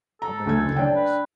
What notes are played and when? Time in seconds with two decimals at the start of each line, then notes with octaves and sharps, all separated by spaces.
0.22 A4 A#5
0.45 D2 A3 G#6
0.63 F#1
0.76 D4 G5
0.96 B4